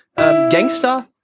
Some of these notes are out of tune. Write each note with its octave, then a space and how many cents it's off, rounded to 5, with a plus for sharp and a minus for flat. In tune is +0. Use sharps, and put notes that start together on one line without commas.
E4 +0